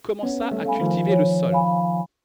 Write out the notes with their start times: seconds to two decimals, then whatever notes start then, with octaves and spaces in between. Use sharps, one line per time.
0.23 B3 C#4 C#5
0.51 G3 A3
0.66 F5 G#5 B5
0.80 D#3 F3
1.09 C#5
1.52 F5 G#5 B5